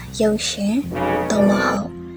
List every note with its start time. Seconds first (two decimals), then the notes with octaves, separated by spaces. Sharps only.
0.91 B1 C#3
1.34 C2 B2 A4 D5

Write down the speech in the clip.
ရုပ်ရှင်သို့မဟုတ်